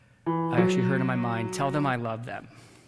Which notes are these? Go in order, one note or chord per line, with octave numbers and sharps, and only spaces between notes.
E3
F#3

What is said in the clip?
I actually heard in my mind, tell them I love them.